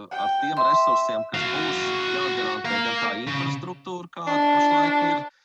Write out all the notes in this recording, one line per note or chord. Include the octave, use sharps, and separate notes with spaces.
G5
E5 C6
F#4 F5
A#4 F5
C#3
D4